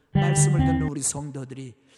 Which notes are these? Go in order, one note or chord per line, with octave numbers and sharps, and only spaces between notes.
D3 G3
D3
E2 C4